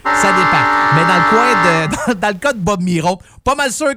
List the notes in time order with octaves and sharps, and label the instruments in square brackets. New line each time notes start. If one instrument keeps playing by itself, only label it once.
[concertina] C#4 D4 G4 A4 A#5 C6